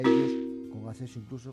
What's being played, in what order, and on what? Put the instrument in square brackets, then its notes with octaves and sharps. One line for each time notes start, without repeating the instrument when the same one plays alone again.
[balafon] C4 E4 F#4 A#4